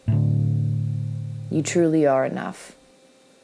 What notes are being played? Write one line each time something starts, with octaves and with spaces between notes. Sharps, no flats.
A2 D3